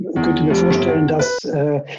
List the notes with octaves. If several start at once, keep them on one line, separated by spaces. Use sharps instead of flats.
E2
F1
G1
E2
B4